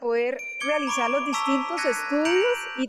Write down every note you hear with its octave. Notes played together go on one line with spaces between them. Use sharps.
D7
D6 G#6 C#7 G7
A#5 B5 C#6 D6 D7
A5 A#5 C#6 E6 B6 F7
F#6 G#6 A#6 B6 C#7 D#7
A#5 G6 C#7 D7 F7 F#7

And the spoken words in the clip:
poder realizar los distintos estudios y